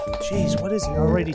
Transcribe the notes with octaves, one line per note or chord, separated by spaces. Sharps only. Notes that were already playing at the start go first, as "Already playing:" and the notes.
Already playing: D5
G2 D3 F3 A3
D#2 D#3 A3 A#4
A4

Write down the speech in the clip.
geez, what is it already?